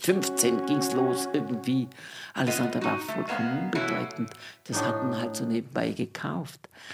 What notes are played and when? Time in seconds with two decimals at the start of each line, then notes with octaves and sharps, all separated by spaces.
0.12 C#4 F#4
2.47 B3 F4 D#5
2.81 D#4 F#4
3.08 A3
3.28 G#3 A#3 B3 F5
3.75 B2 E3 A3 E4 F#4 C#5
4.72 A2 D4 D#4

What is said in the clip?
15 ging's los irgendwie. Alles andere war vollkommen unbedeutend. Das hatten halt so nebenbei gekauft.